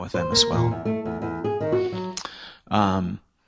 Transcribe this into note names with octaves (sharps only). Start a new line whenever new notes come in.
C5
A#3
A#2
E2
A3
E2
E2
G#4
D#3
F#4
F#3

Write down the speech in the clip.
with them as well. Um,